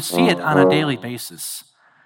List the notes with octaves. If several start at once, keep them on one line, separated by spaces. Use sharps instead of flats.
F2
F#2